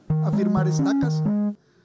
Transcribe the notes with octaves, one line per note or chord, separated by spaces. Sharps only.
D#3
G#3
D#3
C#4
D#3
G#3